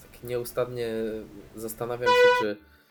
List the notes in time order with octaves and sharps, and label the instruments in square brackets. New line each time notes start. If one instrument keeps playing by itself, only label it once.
[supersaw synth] B4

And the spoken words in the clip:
Tak nieustannie zastanawiam się, czy